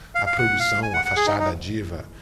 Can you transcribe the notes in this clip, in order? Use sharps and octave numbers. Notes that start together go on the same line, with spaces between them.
F5
F5
F#5
F5
G#5
F#5
F#5
G#4
D#4
D#4